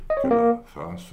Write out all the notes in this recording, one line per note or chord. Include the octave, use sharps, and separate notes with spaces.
D#5
C#5
C4
A#3